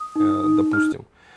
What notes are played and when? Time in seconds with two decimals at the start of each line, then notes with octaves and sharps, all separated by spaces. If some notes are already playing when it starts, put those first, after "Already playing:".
Already playing: D#6
0.16 D#4
0.44 D#4
0.73 D#4 F6